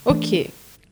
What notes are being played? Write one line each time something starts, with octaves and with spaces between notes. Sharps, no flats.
E3 A3 D4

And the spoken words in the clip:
Okay.